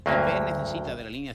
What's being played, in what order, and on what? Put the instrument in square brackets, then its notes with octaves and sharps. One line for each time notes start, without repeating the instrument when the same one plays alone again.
[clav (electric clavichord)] D2 G2 F#3 A#3